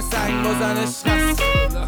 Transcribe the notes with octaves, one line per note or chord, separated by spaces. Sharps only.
C2
B2
D#4
C#5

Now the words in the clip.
سنگ بازن عشق است.